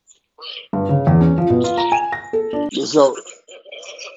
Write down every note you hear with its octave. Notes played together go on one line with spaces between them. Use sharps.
G2
C#3
E2
C#4
F3
B2
F4
A#5
G#5
A#6
A4
D4